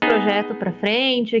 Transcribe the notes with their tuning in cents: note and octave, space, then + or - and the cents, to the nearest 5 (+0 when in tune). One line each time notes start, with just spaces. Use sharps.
B3 +0 D#4 +0 G#4 +0